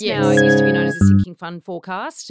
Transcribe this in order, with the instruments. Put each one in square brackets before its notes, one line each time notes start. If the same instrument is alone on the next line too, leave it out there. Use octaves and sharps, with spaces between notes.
[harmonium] G#2 C#3
[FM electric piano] G#6
G2